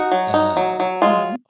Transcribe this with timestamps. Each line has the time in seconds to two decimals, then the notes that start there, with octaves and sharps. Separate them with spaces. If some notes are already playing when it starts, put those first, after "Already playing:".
Already playing: D#4 F#4
0.12 F#3
0.34 D#4
0.57 F#3
0.80 F#3
1.02 G#3 F4